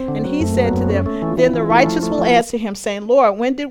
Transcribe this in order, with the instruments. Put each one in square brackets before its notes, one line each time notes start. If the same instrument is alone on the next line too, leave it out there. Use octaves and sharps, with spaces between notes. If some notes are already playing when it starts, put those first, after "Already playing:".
Already playing: [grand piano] C4
[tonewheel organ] D3
F#3
[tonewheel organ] F#2 [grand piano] A3
[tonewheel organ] F#3 [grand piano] A#3
[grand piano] B3
[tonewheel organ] F#2 [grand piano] C4
[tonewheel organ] A3 [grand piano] C#4
[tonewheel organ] A3
E3
[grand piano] F4
[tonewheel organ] E3 [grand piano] E4
[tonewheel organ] E3 [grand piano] F4
[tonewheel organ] A3 [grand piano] E4
[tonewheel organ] F3
A3
F3